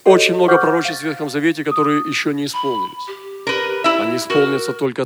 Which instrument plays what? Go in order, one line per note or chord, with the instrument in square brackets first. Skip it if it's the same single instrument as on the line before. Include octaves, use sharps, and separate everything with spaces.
[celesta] F#4 G4 A4 C#5 D#5
C5 F#5 C#6 D6 F6 G6
F5 A6
D#6
[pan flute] B5
G4
[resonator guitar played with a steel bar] A#4 B4
E4 E5
[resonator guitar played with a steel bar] F#4 [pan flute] A#4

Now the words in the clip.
очень много пророчеств в Ветхом Завете, которые еще не исполнились. Они исполнятся только